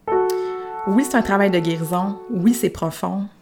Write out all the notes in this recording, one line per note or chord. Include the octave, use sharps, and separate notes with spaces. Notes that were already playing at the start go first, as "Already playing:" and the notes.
F#4 A4